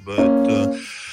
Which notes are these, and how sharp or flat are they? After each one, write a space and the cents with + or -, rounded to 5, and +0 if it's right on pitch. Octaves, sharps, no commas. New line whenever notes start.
A#3 +0 C#4 +0 A#4 +0